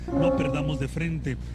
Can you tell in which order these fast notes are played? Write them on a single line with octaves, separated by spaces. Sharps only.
F4 C#4 C4